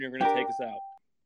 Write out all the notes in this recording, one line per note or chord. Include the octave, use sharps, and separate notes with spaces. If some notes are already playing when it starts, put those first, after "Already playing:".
D4 G4 A#4 G5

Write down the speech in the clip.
You're gonna take us out.